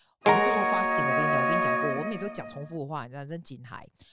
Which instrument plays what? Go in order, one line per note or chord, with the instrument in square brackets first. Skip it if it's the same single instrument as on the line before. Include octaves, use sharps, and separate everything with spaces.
[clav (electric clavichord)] G#3 A#5 [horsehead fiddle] A#3 D#5 [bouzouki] F#4 A#4 [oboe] C#5